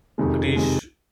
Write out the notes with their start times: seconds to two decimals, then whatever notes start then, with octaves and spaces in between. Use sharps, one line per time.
0.18 F2 C3 D#3 G#3
0.56 C3 D#3 G#3